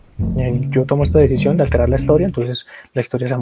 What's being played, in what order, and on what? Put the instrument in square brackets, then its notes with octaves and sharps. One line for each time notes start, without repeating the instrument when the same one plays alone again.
[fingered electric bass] G1 F#2 F3 A3
C#3 A#3
E1 B1
D3 G3 A#3
D#1
C2 C#4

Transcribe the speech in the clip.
Eh, yo tomo esta decisión de alterar la historia, entonces la historia se va a